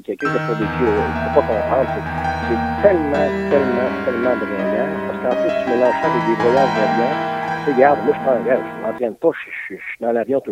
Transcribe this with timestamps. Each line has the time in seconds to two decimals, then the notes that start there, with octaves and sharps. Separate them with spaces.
0.20 G6
0.25 D#3 E6
0.62 E2
0.87 G#5
0.97 A#3 G5
1.15 E5
1.33 E4 E5
1.52 D#5
1.70 D#3
1.83 E5
1.88 G5
2.06 E2 G#5
2.18 G#5
2.24 G5
2.43 A#3
2.78 E4
3.14 G3 E5
3.51 G#2
3.86 C#4
4.23 E4
4.58 G3 D#5
4.95 G#2
5.31 C#4 D#5
5.49 E5
5.67 E4 G5
5.85 A#5
6.03 E3 B5
6.21 A#5
6.40 G#2 G#5
6.57 G5
6.75 A#3 E5
7.12 E4
7.43 G#5
7.48 E3 G5
7.84 G#2
8.20 A#3
8.55 E4